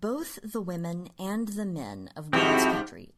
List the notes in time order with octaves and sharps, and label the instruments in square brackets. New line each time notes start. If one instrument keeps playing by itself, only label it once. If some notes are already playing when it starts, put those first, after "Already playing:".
[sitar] G#2 F3 G3 [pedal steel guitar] C4 E4 F#4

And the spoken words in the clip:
both the women and the men of women's country